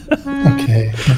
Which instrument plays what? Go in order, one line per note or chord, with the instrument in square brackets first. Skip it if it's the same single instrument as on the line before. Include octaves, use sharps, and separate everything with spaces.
[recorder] C#4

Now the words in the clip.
ok.